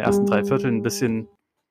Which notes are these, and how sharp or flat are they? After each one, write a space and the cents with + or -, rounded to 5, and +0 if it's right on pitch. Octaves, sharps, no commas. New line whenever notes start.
G3 +40